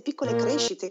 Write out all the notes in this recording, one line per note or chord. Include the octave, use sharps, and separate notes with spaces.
A#2 A#3 A#4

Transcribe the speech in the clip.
piccole crescite